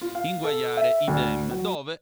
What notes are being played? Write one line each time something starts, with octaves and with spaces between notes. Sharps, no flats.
F4
F5
A4
E5
D2
F#3